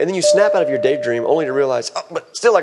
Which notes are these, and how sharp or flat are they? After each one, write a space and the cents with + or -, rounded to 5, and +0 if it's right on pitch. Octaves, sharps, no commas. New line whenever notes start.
D5 +25